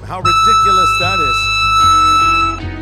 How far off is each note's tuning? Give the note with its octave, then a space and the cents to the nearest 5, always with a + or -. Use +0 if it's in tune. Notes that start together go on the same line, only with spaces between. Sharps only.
E6 -5